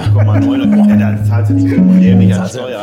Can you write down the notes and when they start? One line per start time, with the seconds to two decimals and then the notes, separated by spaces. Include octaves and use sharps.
0.06 G#2
0.35 C#4
0.64 G#3
0.92 G#2
1.21 G#2
1.50 C#4
1.78 F#3
2.07 G#2